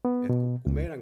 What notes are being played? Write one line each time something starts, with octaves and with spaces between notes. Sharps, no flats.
B3
B2
C#2